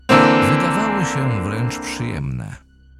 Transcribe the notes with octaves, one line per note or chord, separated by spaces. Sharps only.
D3 E3 A#3 C4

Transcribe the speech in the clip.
wydawało się wręcz przyjemne.